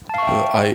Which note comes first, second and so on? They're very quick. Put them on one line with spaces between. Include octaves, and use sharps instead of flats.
A5 F5 C#6 E5 G5